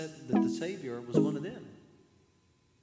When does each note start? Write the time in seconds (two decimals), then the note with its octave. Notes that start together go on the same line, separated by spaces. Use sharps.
0.33 G#3 B3 E4
1.14 D#3 G#3 C4 D#4 G#4